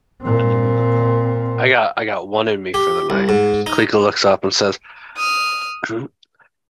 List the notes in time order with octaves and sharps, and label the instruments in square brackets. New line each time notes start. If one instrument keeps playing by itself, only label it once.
[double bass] A#2 C4
[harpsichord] G4
C2
G#2
D#4
[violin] D#6 F6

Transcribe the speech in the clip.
and then we will go. I got I got one in me for the night. Klika looks up and says,